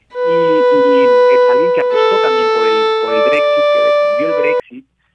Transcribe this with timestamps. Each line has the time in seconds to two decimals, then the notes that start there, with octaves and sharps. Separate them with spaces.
0.14 B4
1.92 A4
3.10 D5
4.29 B4